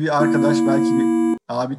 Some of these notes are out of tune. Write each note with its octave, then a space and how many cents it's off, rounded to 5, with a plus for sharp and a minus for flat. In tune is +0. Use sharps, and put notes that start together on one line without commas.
A#3 +25 E4 +0